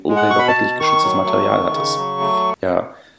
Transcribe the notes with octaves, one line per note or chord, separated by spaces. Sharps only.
G#3
F#5
B2 C#6
B5
A5
B2
D#3 C#6
F#3
A3
D#3
C#3
F#3
A3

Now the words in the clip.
urheberrechtlich geschütztes Material hattest. Ja,